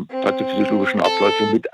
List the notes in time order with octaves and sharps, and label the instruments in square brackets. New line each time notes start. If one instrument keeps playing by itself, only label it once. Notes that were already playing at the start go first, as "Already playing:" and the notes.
[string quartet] C4
[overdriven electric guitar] A4